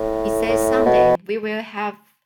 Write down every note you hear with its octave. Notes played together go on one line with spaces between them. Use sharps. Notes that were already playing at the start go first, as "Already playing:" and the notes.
Already playing: A2
A2
B2